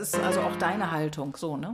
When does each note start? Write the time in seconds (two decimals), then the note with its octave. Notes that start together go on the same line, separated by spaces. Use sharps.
0.13 G2 F3 G#3 C5
0.23 C5
0.32 C#5
0.41 D#5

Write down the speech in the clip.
ist also auch deine Haltung, so, ne?